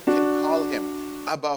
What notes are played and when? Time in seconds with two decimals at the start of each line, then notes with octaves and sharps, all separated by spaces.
0.07 D4 F#4